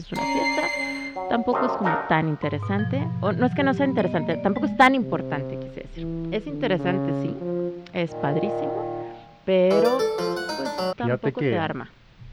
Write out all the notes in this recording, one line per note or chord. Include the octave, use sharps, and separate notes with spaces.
C#4 D5 A#5 C7
F#3
F#2 C3 A3 D#5 F5
C#3 D4 D#4 A4 A#4 F#5
G#2
B2
F3
G2
E3
F#3
G4
B3
D#5
A#3
D5
G#3
C3
E3
D3
C#3
F3
A#2 D#3
E3
D5
A4
F3
F#5
D#4
D4
F#3